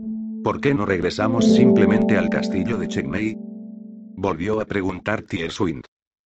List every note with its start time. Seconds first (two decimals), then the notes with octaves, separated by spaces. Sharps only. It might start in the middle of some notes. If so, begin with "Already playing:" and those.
Already playing: A3
1.21 C4
1.29 B3
1.39 A3
1.49 G3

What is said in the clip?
¿Por qué no regresamos simplemente al castillo de Chegney? Volvió a preguntar Tierswin.